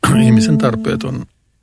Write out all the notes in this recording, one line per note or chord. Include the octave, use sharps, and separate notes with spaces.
A3